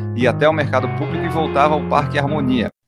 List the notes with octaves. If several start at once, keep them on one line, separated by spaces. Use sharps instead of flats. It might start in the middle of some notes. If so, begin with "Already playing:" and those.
Already playing: G#2 F4
D#3
G#2
C3 F#4
G#4
F2 F4
F#4
F3
G#4
F2 G#4
C3 C4
F2 G#3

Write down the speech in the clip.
ia até o mercado público e voltava ao Parque Harmonia.